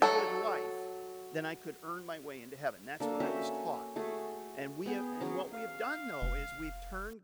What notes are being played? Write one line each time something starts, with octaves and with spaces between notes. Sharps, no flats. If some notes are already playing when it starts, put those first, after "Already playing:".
F#3 A4
A#3 D4 A4
C#4 F#4 E5 G5
A3 F#4 G#4
B3 G#4 G5
F#3 C#4 G#4
F5
F1